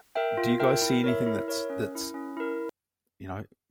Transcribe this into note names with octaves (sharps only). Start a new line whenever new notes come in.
A#4 E5 G5
F4
A#4 E5 G5
E4
A#4 C#5 E5
E4
A#4 C#5 E5
C#4
E4 A#4
C#4
E4 A#4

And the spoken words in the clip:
do you guys see anything that's that's you know